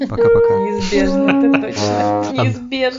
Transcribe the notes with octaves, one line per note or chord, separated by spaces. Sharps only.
A#4
C#4
G#2